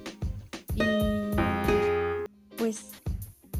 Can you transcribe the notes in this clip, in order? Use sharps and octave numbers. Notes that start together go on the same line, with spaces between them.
D#5
F2
G#4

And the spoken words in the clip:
Y pues